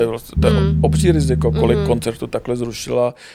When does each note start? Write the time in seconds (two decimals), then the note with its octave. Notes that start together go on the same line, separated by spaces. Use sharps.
0.36 D#2 G3 G#3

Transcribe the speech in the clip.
je, vlastně, to je Mm. obří riziko, kolik Mhm. koncertů takhle zrušila